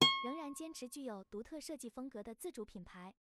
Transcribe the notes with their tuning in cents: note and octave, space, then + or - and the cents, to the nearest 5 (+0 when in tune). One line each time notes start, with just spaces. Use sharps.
C#6 -35